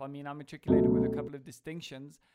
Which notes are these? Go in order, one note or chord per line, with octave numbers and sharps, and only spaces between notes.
C#2 B2 F#3 A3